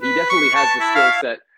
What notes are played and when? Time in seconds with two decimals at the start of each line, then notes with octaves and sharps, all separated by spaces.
0.02 B4
0.30 C#6
0.56 A5
0.81 E4
0.95 F5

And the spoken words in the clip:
He definitely has the skill set